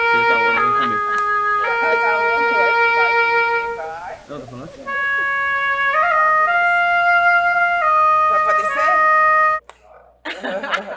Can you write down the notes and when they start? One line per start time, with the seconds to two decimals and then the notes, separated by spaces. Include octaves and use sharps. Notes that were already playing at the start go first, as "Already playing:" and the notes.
Already playing: A#4
0.57 G#4
1.64 A#4
4.87 C#5
5.94 D#5
6.03 F5
6.11 D#5
6.47 F5
7.54 F5
7.82 D#5
8.63 D#5
8.70 C#5
8.77 D#5